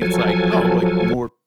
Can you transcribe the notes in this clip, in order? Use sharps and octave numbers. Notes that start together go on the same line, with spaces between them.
F3 F#3 A4 G#5